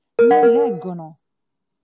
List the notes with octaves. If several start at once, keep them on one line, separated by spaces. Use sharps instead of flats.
A#4
F#5
A#4